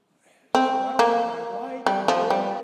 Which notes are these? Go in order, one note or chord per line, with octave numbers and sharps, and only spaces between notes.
C4
A#3
G3
F3
G3